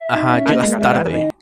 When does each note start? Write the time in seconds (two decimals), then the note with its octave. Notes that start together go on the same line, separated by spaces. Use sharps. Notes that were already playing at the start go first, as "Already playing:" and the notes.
Already playing: E5
0.13 D#4
0.29 C#4
0.35 E5
0.46 A#3 D#5
0.63 G#3
0.78 G#3 E5
0.87 D#5
0.95 E3 B4
1.04 A#4
1.12 D#3 D#5